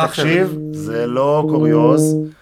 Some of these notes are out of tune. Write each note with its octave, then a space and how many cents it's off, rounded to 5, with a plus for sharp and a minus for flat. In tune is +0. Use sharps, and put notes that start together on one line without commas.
D#3 -30
D#3 -10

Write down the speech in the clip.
תקשיב, זה לא קוריוז,